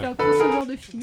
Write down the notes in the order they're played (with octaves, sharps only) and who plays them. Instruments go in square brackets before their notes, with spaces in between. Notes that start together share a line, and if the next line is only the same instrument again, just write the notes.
[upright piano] D3 A4 B4
G#4 A#4